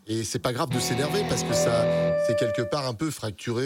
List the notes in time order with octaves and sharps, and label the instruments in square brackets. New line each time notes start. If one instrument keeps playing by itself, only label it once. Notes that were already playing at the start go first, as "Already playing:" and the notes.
[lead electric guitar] E2 F#4
[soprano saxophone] D5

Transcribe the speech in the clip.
Et c'est pas grave de s'énerver parce que ça, c'est quelque part un peu fracturer